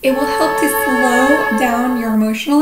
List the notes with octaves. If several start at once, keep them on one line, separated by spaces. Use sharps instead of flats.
A4 C#5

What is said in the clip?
it will help to slow down your emotional